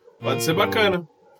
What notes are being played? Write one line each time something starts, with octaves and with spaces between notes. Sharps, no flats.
A#2 F4 A#4
G2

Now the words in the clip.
pode ser bacana.